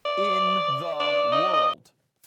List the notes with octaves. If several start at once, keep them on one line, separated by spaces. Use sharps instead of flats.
D5
D5
D#5
D#5